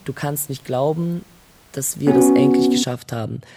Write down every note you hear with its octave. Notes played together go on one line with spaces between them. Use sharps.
B3 C#4 F#4